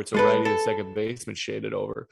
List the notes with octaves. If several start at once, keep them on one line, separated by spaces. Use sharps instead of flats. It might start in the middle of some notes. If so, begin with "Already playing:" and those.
G#3 A4 B4
A4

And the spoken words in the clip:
It's a righty, the second baseman shaded over.